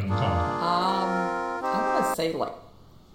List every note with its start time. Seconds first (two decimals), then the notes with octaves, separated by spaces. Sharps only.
0.09 A#3 D4 F4 G#4
0.84 C4 F4 A#4
1.60 C4 D#4 G4 C5